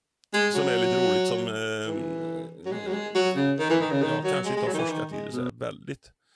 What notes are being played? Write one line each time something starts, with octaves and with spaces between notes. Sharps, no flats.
G#3
F#3
E3
F#3
G#3
F#3
G#3
F#3
C#3
D#3
E3
D#3
C#3
D#3
F#3
G#3
G#3
F#3
D#3
E3
D#3
G#3
B2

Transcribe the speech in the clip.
Som är lite roligt, som eh, jag kanske inte har forskat i det så här väldigt.